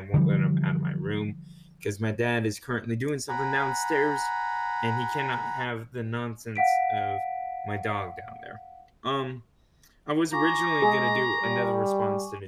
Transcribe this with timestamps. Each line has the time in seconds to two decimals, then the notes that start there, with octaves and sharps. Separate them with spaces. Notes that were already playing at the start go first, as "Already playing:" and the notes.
0.14 D3 E3 F3 G3
3.29 F#5 G#5 A#5 B5
6.56 F5 F#5 B6 D7
10.33 F4 G#5 A#5 C#6 D6
10.82 G#3 G#4
11.43 G3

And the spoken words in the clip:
won't let him out of my room because my dad is currently doing something downstairs and he cannot have the nonsense of my dog down there. Um, I was originally going to do another response to the